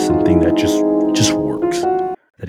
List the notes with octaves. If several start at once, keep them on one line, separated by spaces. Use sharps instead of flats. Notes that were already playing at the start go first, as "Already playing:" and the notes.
Already playing: E3 G#3 C4 D#4 F#4 G#4
F4
E4
F4
F#4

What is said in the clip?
something that just just works, that